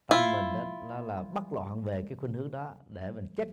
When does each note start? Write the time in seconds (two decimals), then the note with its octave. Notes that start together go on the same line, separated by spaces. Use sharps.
0.11 E4 F4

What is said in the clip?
tâm mình đó nó là bất loạn về cái khuynh hướng đó để mình chắc